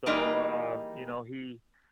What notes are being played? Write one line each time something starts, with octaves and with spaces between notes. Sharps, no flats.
E3 G3 G#3 A#3 D#4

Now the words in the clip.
So, uh, you know, he